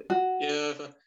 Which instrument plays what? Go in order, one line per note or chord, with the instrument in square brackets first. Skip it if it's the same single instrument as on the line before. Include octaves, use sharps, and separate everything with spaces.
[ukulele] F#4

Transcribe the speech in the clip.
ir